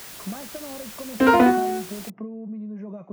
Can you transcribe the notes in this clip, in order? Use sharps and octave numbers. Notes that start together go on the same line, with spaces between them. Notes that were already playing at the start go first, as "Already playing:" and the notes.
C4
A#4
F4
B3
F#4